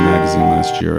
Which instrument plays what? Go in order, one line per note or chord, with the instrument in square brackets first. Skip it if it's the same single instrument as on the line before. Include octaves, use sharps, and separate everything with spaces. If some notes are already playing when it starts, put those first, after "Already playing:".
Already playing: [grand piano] D#3 [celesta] G4
[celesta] D#5
F#5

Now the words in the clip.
Magazine last year.